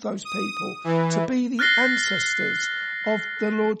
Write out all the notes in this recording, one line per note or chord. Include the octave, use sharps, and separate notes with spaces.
D#6
E3
F6 F#6 A6 A#6 C7 G7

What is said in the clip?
those people to be the ancestors of the Lord